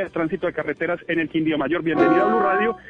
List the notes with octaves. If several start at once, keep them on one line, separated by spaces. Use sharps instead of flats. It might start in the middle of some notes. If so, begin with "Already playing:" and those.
E3 C4 F4 F#4